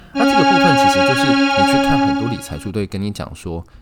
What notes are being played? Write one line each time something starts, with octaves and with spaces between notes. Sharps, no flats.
C#4 G#5 F6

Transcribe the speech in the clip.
那这个部分其实就是你去看很多理财书都会跟你讲说，